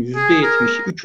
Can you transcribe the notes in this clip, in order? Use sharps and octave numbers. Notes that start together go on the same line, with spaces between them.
G#4
A#4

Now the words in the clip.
%70'i 3